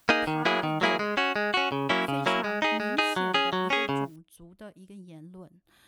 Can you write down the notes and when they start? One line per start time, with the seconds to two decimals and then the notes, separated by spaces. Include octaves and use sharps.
0.09 A#3 D#4 G#4
0.27 D#3
0.45 F#3 A#3 E4 G#4
0.63 D#3
0.81 F#3 A#3 E4 G#4
0.99 G#3
1.17 C#4 F#4
1.36 G#3
1.54 C#4 F#4
1.72 C#3
1.89 F#3 A#3 C#4 E4
2.08 C#3
2.26 F#3 A#3 C#4 E4
2.44 G#3
2.62 D#4 G#4
2.80 G#3
2.98 D#4 G#4
3.16 F#3
3.34 C#4 G#4
3.53 F#3
3.70 C#4 G#4
3.89 C#3